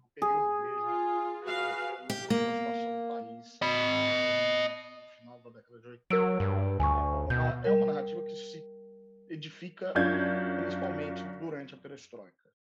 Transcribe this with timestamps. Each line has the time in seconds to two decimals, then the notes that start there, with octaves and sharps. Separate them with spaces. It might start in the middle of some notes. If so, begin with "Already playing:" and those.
0.22 G#4
0.84 F4
1.45 F#4 B4 F5
2.10 G4
2.30 A#3
3.62 D#5 B5
6.10 F#3 A#4 E6 D7
6.40 G2
6.80 D2 G#5 C#6
7.30 B2 G6
7.64 G3 A#4
9.95 F#2 D4 F4 G6 G#6